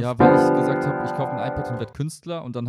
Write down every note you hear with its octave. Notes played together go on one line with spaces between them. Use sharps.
D3 F3 G3 B3 C5